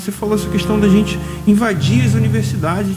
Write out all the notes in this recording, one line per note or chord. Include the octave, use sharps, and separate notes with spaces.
D2 F3
G1 C3